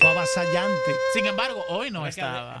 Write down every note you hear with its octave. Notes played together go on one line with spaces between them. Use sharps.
C5 E7